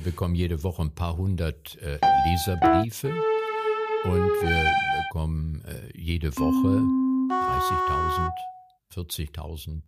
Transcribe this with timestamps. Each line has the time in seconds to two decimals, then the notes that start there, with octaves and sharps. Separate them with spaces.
2.03 G5
2.62 E4 F#5
3.08 A4
4.14 G#4
4.47 G5
6.37 C4
7.30 F#4 F#5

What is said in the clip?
bekommen jede Woche ein paar hundert äh, Leserbriefe und wir bekommen äh, jede Woche 30.000 40.000